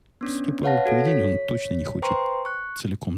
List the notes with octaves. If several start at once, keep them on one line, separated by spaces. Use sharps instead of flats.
B3 C#4 D4
B4 C#5 F5 F#5 A5 A#6
F#4 A4
C#5 B6
B4 C5 G5 A#5 C6 C#6
C#6 F#6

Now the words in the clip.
Судя по его поведению, он точно не хочет целиком